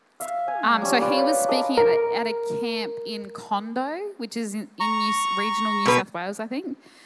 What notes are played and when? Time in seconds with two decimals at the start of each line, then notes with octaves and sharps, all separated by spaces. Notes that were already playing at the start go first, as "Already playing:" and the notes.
0.20 E5 F5
0.48 G#5
0.82 G3 C#4
1.02 F4 B4 D5
1.17 C#5
1.48 D4 G#4 A#4 D#5
1.78 A#4
4.80 A#5 C#6
5.86 B2 B4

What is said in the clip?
Um, so he was speaking at a, at a camp in Condo, which is in, in New, regional New South Wales, I think.